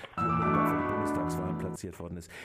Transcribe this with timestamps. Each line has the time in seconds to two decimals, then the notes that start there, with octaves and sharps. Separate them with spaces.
0.17 E2 E6
0.29 D6
0.41 B2 A3 D4 D6
0.54 C#6
0.66 B2 B5
0.90 A3 D4
1.14 E2
1.39 B2 A3